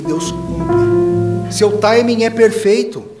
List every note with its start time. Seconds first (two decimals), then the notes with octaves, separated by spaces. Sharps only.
0.05 F3 E4
0.26 C2
0.48 C2
0.60 E4
0.69 A2 F4
0.90 F3
1.10 A2
1.32 G3